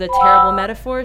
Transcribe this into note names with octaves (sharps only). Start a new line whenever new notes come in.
C5 F#5 G5 B5 E6